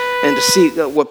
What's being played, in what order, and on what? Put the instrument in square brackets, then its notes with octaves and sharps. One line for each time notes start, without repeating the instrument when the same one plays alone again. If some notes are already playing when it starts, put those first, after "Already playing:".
Already playing: [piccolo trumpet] B4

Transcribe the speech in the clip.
and to see what